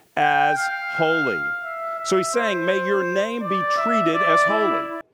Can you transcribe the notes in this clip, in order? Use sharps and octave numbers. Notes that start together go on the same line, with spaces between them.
G5
F5
E5
E5
C5
D5
E5
D5
E4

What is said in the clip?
as holy. So he's saying, May your name be treated as holy.